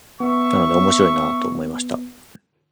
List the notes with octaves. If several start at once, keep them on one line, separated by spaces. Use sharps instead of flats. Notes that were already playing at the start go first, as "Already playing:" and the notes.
B3 E5 C#6